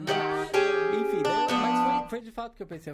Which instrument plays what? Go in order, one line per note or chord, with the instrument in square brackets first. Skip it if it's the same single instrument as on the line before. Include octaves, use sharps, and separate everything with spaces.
[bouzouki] D#3 G4 D5 F#5
C#4 G4 G#4
D4
F3 B3 D4